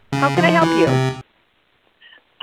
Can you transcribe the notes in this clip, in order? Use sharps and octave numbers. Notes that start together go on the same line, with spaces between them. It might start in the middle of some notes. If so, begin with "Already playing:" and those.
C#3
F3
E3
C3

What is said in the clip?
How can I help you?